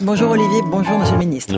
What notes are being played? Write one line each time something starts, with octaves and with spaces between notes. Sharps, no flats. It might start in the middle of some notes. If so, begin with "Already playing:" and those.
E3 A#3 C#4 D#4
B5
D5 F#5 G#5 A5 C6 A6
E1 F#2 A2 F5 G#5